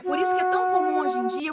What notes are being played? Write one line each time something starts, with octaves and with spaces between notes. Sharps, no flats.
F#4